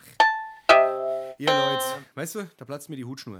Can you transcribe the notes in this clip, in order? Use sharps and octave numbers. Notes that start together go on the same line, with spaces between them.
A5
C3 G4 D#5 E5
C4